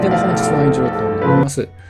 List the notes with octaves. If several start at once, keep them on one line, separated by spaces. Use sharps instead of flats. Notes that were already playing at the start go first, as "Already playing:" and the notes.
Already playing: B1 A2 F3 D5
F5
A4
A4
A4
C#3 F3 B4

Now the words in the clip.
では本日は以上となります。